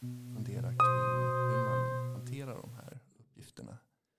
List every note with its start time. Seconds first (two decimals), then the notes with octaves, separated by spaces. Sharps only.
0.02 B2
0.80 C5 D#6